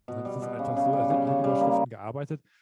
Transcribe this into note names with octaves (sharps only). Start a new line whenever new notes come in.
B2
G3
B2
C#3
C#3
G3
C#3
C#3
G3
A#3